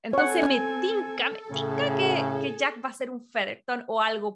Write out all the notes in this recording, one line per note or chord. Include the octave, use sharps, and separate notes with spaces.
C4 A4 C#5 F#5 G#5
A2 C#3 G#4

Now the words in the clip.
Entonces me tinca, me tinca que, que Jack va a ser un Featherton o algo